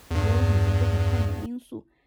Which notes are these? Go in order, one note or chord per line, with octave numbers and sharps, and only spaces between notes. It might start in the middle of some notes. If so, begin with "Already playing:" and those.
E2 G2